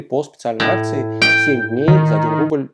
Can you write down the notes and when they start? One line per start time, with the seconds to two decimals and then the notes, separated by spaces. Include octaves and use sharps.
0.60 A2
1.22 G5
1.88 D#3